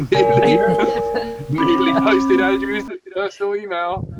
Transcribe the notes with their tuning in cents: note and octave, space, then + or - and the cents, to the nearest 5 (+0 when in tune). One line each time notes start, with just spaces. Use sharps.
A#4 -5 D5 -45 G#5 +0
C#4 -45 B5 +0 D6 +15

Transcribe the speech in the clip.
nearly, nearly posted Andrew's personal email.